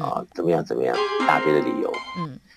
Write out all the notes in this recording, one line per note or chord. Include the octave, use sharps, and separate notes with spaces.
G4 G#4 C6
C4 A#4 C6
C6